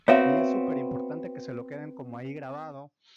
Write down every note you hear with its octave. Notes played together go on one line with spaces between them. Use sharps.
B3 C4 F#4 C#5 E5 F5